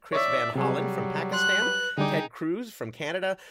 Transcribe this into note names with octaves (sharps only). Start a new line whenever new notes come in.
C#5 D5 E5
C3 F#3 G3 G#4
C6 F#6
B4
D3 G3 D#4 G#4 D5 G5